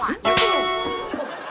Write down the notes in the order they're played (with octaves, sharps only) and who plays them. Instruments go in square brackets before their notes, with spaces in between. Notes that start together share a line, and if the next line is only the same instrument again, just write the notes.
[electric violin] F#4 C#6 [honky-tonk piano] E5